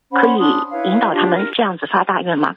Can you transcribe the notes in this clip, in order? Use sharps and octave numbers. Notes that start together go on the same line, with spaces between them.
C#4 C5 F#5 B5
C#4 D4 C6 D#6
E4 B4 C#5 F5
D4 F4 G4
A#4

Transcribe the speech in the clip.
可以引导他们这样子发大愿吗？